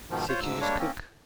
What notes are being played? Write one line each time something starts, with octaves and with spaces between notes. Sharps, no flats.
G#2 B2 D#3 F3
F4 C5 C#5
D2 G#2 E6
G3 G#3 A#3 D4 C#5
A#3 C4 C#4